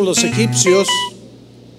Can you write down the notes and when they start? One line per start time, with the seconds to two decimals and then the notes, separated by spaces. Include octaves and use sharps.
0.17 A#3
0.32 B2
0.66 C5
0.88 B5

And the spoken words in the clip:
los egipcios